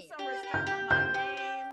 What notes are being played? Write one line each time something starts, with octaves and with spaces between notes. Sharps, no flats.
G4
G4
G6
G4
C5 G6
G4
G4